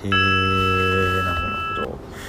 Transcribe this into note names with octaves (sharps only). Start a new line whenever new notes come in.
E6 G#6 E7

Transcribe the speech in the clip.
へえなるほどなるほど。